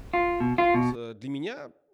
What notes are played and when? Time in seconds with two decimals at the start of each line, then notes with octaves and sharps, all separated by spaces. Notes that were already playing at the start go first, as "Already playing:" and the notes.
0.14 F4
0.40 B2
0.58 F4
0.74 B2